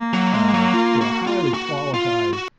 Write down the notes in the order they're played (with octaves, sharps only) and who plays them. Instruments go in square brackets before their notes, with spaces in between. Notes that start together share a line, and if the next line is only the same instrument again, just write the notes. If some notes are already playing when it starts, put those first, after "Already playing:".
Already playing: [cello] A#3
[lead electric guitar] F#3
G#3
F#3
F4
F#4
F4
F#4
F4
F#4